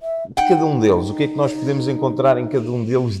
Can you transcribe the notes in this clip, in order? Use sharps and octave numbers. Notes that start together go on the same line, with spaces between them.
E5
D#4 F#5 G5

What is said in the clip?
de cada um deles, o que é que nós podemos encontrar em cada um deles